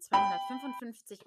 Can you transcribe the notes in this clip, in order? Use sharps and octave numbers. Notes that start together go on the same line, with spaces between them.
G5 B5